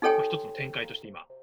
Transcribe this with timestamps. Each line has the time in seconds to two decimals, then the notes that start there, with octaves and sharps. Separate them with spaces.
0.02 D#4 G4 A4 C#5 G5 G#5